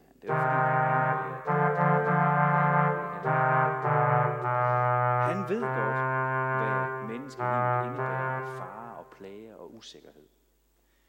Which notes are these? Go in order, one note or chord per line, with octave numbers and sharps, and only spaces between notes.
C3 D#3
D3 F3
D3 F3
D3 F3
C3 D#3
B2 D3
B2
C3
B2
C3